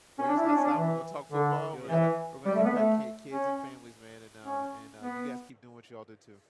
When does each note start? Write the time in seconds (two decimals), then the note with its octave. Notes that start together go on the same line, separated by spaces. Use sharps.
0.19 C#4
0.28 D4
0.36 E4
0.46 D4
0.55 C#4
0.64 D4
0.75 E3
1.32 D3
1.89 E3
2.46 G3
2.55 A3
2.64 B3
2.74 A3
3.31 C#4
4.44 C#4
5.02 B3